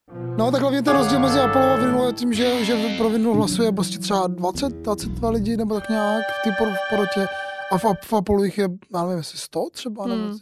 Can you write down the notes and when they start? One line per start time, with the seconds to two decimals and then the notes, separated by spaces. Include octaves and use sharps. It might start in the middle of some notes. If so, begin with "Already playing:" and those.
0.11 B2 F3
0.87 G1 D#3 C#4 F4 G#4 C#5 F#5 D6
1.28 A4
1.76 A2
2.35 F2
3.34 A#2 C#3 D4
3.47 E3 F#3
4.55 E2
5.02 E1 B1
5.76 D5 G5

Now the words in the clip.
No tak hlavně ten rozdíl mezi Apollo a Vinilou je tím, že, že pro Vinilu hlasuje prostě třeba 20, 22 lidí nebo tak nějak v té por, v porotě a v, v Apollo jich je, já nevím, jestli 100 třeba, nebo Hmm.